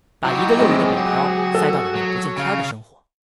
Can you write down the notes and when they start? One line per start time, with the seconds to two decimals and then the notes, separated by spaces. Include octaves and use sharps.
0.24 G#2 F#3 D#4 E4 F#4 G4
0.59 A2 G#3 A3 C4 G#4 D#5
0.97 F#4
1.55 A4
1.95 F#3
2.37 C#3 F5